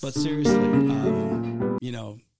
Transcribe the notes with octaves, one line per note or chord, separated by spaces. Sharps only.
D3
G3 A#3
C#3
F#3 A3
A#2
G3 B3